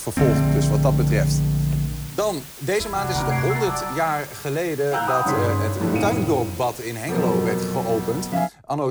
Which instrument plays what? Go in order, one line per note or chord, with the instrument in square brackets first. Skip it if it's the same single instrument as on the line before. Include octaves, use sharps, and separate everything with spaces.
[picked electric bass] A#1 D3 A3 C4
[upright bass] E2 [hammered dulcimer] E4
[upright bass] C2 [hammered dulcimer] D4 F#4
[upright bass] D2 C3 [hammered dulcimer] F#4 A#4
[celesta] G#6 C7 D7
[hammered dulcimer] A3 [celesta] E6 A6
[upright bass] G3 [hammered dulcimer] D5 G5 A5
[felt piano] F5 G5 A#5 E6 F#6 G6
F#5 B5 D#6 E6
G#1 G2 C#3 C#5 C6 B6
A2 F3 G3 A3 D4
F1 A2 F5 C#7 D#7
[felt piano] F2 B2 F3 [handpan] F#3 A4 A#4
[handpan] F3 C#4 F5 [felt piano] E5 G#5